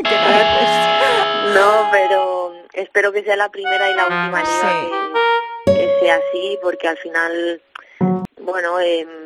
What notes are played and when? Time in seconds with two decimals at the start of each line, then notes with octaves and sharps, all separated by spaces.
0.05 G#4 E5
3.65 F#5
3.97 F4
4.10 F3
4.35 D#4
4.92 G4
5.15 A#4
5.67 C#5
8.01 F#3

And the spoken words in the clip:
qué claro. No, pero espero que sea la primera y la última liga Sí. que, que sea así, porque al final, bueno, eh,